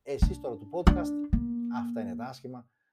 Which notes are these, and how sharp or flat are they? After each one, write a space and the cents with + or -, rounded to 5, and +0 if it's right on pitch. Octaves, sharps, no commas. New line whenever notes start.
D4 -20
D4 -5
A#3 +30